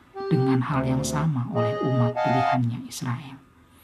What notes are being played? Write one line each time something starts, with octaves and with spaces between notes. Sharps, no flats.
G4
D2 C3
G#4 D#5
D#5 F5 F#5 G#5 A5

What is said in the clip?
dengan hal yang sama oleh umat pilihannya Israel.